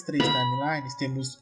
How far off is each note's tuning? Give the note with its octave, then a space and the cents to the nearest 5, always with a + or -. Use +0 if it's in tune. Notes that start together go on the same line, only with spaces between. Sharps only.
B5 -20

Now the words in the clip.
três timelines, temos